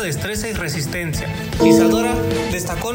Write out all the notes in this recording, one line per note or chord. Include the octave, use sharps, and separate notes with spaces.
A3 E4 A#4